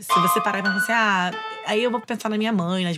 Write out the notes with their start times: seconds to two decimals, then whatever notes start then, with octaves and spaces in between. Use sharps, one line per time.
0.09 F5 C6 D6 D#6
0.65 F#6
1.32 A4